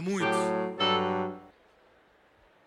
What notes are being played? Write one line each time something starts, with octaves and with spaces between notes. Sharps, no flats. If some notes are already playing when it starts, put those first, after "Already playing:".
A2 F#3 G4
G2 F#3 A4